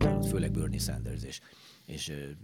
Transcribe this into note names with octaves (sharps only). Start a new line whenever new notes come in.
A1 D3 G3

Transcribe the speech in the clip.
zajlott, főleg Bernie Sanders és, és